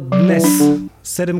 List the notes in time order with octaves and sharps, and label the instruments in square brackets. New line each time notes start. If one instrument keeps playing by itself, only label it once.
[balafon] F#3
[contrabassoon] E3
[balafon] D4
[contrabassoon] D3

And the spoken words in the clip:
днес, 7